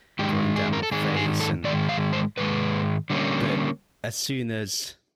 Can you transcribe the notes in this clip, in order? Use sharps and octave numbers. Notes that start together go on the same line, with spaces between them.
G#2 D#3 G#3 G4
G#4
A#4
A4
G#2 D#3 G#3 G#4
G#4
A4
G#2 D#3 G#3 D5
F5
C5
G#2 D#3 G#3 B4
D3 G3 A#3 C#4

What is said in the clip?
rolling down my face. And, but as soon as